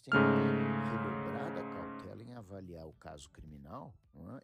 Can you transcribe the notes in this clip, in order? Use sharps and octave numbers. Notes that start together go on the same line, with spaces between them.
G#2 C#3 A3 F6